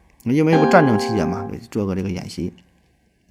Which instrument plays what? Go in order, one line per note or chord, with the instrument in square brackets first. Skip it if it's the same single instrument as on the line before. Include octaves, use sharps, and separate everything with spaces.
[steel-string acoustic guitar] A#3 C4 G4 G5 G#5